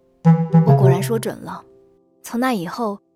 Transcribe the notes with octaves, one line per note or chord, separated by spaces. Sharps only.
E3
E3
C#3
C3